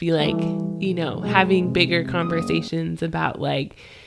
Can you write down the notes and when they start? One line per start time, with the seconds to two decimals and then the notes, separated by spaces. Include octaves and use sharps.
0.20 E3 G3 A3
0.79 B1
1.23 F#2 B2 G#3
1.64 C3
2.22 F#1 D#6